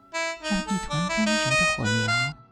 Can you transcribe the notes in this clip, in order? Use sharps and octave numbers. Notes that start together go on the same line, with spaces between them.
E4
D#4
A4
D4
E4
D#4
D#5
B4
F5